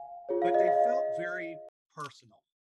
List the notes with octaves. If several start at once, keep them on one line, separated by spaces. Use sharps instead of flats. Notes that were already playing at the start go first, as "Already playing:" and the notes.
Already playing: F5 G#5
F4 G#4 C#5
F5
D#5
F5